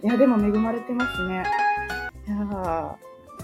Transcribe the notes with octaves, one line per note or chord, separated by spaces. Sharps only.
B3 D#5
F#4
C#4 F5
G#4 G#5
A#5
G#5
B3 F#5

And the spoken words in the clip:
いや、でも恵まれてますね。いや